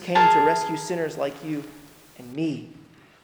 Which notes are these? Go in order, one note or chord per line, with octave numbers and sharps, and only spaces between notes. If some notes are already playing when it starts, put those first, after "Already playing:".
G#4 A#4 A5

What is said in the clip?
came to rescue sinners like you and me.